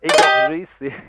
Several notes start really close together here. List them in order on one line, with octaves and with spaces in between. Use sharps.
D5 D#5 G#4 G4